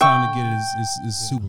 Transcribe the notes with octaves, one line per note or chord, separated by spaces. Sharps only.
E5 G5 C#6